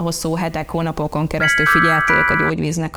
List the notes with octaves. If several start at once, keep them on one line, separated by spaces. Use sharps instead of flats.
F6 G#6 B6 C#7 F#7
D6 E6 F6 G6 G#6
B5 F#6 B6 D7